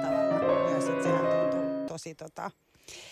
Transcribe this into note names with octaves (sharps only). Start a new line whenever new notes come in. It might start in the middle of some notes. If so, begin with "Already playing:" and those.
Already playing: C#3 E5
D#5
E3 D5
C5
C#5
C#3
B4
E3 C5
D#5
C#3